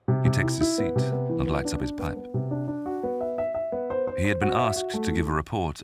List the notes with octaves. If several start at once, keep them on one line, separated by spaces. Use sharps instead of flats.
C3
C3
E4
E4
B3
C3
B3
E3
B3
D4
D4
B3
B3
C3
D4
D4
F#4
B3
E5
E5
E5
B3
C5
C5
C5
F#4
E5
F#4
A3
E4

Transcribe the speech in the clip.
he takes his seat and lights up his pipe. He had been asked to give a report